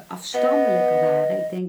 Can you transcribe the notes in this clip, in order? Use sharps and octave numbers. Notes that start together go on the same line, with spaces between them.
B3 D#5